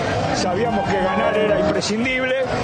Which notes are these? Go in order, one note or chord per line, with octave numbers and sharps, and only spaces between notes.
D#3 G5
G#2
D#3
F5
G2 G5
G2 G#5
G2 C#5
G2 D#5
D#3
D#5
D#3